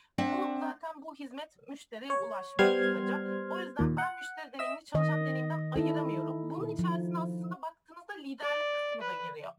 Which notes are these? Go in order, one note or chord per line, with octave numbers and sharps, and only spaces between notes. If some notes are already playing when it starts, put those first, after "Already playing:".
C4 D4 E5 F#5
C#5
G3 B3 C5 C6 F6 G#6
D#2 A#2
F#5
D#5 E5 E6
D#3 D#5
D#4 E4 A4
F3
D5
B4